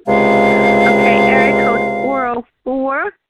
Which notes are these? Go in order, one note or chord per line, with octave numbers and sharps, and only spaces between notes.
C#2 C3 G#3 F5